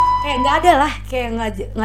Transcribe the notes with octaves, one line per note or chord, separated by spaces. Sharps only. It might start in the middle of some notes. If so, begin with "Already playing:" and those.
Already playing: B5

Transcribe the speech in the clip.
kayak nggak ada lah kayak ngaj